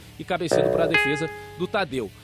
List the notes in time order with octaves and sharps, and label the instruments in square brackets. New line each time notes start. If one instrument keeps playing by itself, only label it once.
[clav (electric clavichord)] B1
G#4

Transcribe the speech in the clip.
e cabeceando para a defesa do Tadeu.